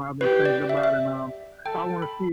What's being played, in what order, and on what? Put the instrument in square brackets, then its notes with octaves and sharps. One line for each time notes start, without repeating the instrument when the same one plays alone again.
[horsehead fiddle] G4 [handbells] B4
[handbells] D5
E5
D5
E5
[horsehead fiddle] A4 [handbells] G5
[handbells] B5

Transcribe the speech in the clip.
I've been thinking about, and um, I want to see